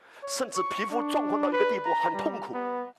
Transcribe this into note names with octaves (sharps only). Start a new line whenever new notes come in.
C#5
C#6
D4
B4
A#5
G3
B3